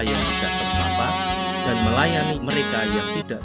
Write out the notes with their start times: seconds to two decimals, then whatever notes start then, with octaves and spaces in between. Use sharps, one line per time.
0.07 C#3
0.14 D#3
0.21 E3
0.28 F#3
2.51 G#3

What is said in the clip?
yang tidak tersapa, dan melayani mereka yang tidak